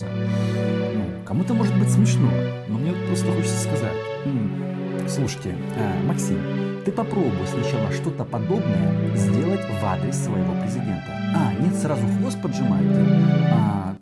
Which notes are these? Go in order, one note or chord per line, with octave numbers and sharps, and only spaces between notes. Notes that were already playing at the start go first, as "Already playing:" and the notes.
Already playing: A2 F#3 B4 D5
B2 F#3 A4 C#5
B4 D5
A2 F#3 A4 C#5
C#3 F#3
G4 B4
G4 B4
C#3 G3 F#4 A4
G4 B4
C#3 F#3 A4 C#5
A2 E3 G3 B4 D5
C#5 E5
C#3 F#3
D5 F#5
E5 G5
A2 G3
D5 F#5
E5 G5
C#3 E3 G3 E5 G5
D5 F#5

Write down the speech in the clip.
вкуса. Ну, кому-то может быть смешно, но мне вот просто хочется сказать. Слушайте, э, Максим, ты попробуй сначала что-то подобное сделать в адрес своего президента. А, нет, сразу хвост поджимаете. А,